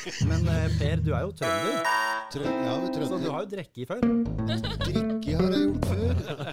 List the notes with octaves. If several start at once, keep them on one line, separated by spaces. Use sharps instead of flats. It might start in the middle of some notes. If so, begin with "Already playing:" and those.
E2 A2 D#3 G3
E3 E5
A2 A#5
C4 D#4 E4 G#4 A4 C5
A#3
G#1
A2
G#1
G1
A3
E1
F#3
D4
E1
F#2
F2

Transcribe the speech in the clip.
men eh, Per, du er jo trønder, Trø ja, vi trønder. så du har jo drukket i før. Drikke har jeg gjort før.